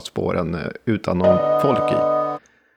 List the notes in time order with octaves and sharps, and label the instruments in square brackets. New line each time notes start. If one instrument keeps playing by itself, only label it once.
[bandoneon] D3 B3 [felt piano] D#5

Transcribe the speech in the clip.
spåren eh, utan någon folk i.